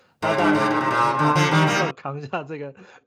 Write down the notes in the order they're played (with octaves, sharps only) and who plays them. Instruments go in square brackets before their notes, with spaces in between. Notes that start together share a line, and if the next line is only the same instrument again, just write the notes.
[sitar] G#2
G2
G#2
A#2
C3
A#2
D3
D3 F3
D#3 G3
G3 A#3